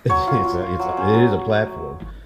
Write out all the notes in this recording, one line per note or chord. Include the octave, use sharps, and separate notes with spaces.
F#3 C#5
F4
F4
F4
F#3
C#4
F#3